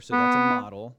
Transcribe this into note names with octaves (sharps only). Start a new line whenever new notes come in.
B3